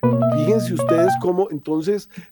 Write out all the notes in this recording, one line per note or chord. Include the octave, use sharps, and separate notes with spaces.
B2 A#3 B4
C#5
E5
D#5
C#5
D#5
E5
G5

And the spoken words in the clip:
Fíjense ustedes cómo entonces